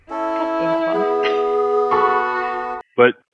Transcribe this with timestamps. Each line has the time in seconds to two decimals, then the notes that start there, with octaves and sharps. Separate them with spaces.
0.10 C#4 E4 A4
0.92 B3 G#4
1.91 F#4 A4 B5 C#6